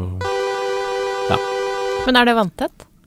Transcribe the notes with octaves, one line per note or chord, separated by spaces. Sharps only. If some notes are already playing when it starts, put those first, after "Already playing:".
G4 B4